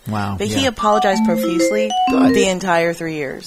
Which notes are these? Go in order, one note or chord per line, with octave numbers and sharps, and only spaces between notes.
D6
F#5
A3
C5
E4
C5
F#5
C4
A#4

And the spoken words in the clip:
wow, But yeah. he apologized profusely good, the entire three years.